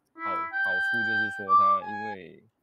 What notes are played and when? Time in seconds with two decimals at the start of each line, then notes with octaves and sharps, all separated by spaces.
0.18 E4
0.53 G5
1.48 D6
1.82 G#5